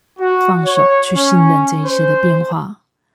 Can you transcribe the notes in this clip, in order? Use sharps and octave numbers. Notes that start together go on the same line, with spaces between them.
F#4
C#5
C#4
C5